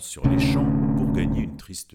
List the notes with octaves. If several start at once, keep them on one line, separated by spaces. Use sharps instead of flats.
D1 D2 C3 C#4